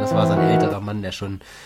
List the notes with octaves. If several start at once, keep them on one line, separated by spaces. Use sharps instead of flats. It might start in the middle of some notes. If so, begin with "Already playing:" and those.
Already playing: C4
E3
D#3 F#4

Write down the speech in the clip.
Das war so ein älterer Mann, der schon